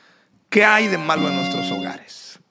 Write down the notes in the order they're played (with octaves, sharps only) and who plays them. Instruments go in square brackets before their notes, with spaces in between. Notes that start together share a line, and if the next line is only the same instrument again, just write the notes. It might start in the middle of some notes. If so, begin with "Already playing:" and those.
[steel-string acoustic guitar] D5 [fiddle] G5 C6
[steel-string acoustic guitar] F#3 C#4 [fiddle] F5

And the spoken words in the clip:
¿Qué hay de malo en nuestros hogares?